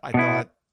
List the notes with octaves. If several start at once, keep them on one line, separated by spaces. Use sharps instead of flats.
B2 B3 E4